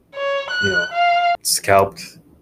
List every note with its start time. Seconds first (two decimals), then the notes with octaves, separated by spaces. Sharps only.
0.14 C#5
0.51 F#6
0.92 F5